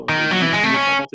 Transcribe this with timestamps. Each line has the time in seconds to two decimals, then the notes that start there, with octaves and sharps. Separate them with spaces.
0.09 D#3
0.31 F#3
0.42 E3
0.53 G#3
0.64 A3
0.74 C#4